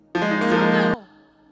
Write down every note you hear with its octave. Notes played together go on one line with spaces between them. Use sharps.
F3
G#3
D#4
A#3
F3
G#3